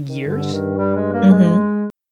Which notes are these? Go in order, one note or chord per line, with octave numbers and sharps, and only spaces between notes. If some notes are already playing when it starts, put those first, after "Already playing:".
D#3
G2 D3
D#3
G3
G#3
A#3
G#3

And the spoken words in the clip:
years Mm-hmm.